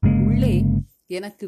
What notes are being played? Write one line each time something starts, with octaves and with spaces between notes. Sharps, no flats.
G1 C#3 G#3 A#3